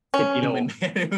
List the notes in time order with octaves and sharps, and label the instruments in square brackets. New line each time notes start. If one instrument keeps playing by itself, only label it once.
[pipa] C#4